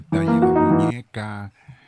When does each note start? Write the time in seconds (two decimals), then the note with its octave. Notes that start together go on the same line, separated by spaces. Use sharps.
0.12 E3
0.28 A#3
0.42 F#4
0.56 D#4
0.70 E3